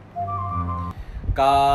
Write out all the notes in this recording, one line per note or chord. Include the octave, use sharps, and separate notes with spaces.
G2 F5
D6
C6
F2 D6
C6